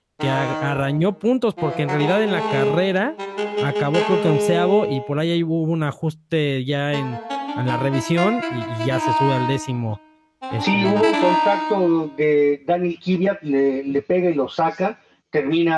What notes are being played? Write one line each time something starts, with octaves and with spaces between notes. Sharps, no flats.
D#3
F3
E3
F#3
G#3
G3
G#3
A3
G#3
G3
G#3
G#3
G#3
G#3
A3
G#3
A3
A#3
C#4
D4
D#4
E4
F4
E4
E4
E4
E4
D#4
C4
C#4
D4
D#4
E4
D#4
E4
D4
D#4